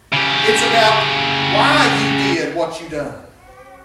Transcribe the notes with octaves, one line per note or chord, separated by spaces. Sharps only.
C#3 G4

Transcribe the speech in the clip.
it's about why you did what you done.